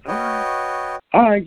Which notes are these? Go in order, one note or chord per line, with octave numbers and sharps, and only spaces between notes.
F#4 B4 C#5 D#5 G5